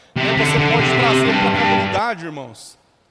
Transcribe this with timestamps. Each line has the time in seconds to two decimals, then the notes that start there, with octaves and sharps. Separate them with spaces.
0.17 C3
0.37 D3
0.58 D3
0.79 C3
0.98 C3
1.26 G2
1.54 G2